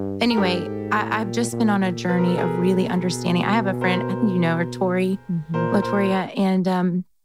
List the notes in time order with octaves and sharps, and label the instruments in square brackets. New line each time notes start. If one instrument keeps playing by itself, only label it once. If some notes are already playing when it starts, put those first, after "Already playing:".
Already playing: [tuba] G2
[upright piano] A#4
[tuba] G2 [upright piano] G4 A4
[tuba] G#2
A2
A#2
A#2
A#2
[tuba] B2 [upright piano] B4
[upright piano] A#4
A4
G#4 A#4
[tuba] B2
[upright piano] A#4 C5
[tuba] A#2 [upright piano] A#4 C5
[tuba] A#2 [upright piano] A#4 C5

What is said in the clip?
anyway, I, have just been on a journey of really understanding. I have a friend, I think you know her, Tori, mm-hmm. Latoria, and um,